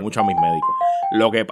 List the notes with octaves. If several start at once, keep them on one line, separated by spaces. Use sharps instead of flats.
G5
G#5
C6
F5
G5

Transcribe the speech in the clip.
mucho a mis médicos. Lo que,